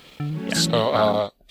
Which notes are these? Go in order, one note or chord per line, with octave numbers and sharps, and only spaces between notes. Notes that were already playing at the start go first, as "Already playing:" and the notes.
D3
D#3 F#3 A3 C#4
E3